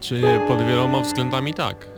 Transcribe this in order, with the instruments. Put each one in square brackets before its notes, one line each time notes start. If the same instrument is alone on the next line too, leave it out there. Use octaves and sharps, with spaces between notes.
[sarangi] D4 [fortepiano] G#4 G#5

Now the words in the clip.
Czy pod wieloma względami tak,